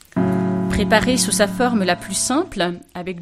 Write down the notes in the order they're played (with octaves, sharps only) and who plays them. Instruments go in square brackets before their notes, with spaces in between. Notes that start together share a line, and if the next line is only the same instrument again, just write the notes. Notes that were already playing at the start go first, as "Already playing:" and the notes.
[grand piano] A2 C#3 [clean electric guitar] F#3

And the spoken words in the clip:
préparé sous sa forme la plus simple, avec